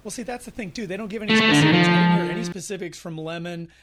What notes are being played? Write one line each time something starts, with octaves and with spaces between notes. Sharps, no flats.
A3
A3
D3
D#3
F3